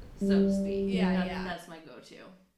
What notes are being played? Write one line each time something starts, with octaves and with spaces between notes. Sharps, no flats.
G3
F#3